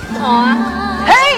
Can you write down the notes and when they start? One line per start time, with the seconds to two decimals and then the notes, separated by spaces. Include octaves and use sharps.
0.10 A3
0.20 A3
0.30 A#3
0.40 C4
0.50 A3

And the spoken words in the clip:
好啊。哎，